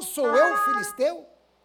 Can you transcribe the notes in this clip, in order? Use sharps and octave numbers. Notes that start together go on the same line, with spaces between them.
D4
G#4
C#5
G#4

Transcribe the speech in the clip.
sou eu filisteu?